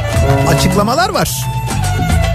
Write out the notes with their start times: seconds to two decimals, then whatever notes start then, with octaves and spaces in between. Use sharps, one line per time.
0.21 C#3
0.63 F#3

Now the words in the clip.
açıklamalar var.